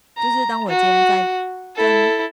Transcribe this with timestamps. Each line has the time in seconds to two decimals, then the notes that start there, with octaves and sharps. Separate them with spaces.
0.17 A#5
0.68 F#4
1.76 E4 A4